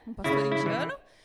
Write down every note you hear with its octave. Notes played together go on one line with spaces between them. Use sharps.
C#3 E4
E4
E3